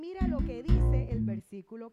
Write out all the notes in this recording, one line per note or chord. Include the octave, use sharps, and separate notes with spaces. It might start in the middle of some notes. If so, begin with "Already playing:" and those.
B3
E4
A#1
A2